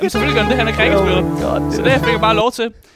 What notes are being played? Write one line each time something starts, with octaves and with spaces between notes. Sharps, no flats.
D2 G#4
G#4
D2
E3
D3
D2
D2
E3 B4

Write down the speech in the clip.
Jamen, selvfølgelig gør han det, han er cricketspiller. Oh God, så det fik han bare lov til.